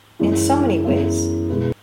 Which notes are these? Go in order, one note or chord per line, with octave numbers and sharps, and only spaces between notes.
F#2 E3 G#3
F#2 E3 B3 G#4 E5
B2 G#3 E4 B4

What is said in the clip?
in so many ways.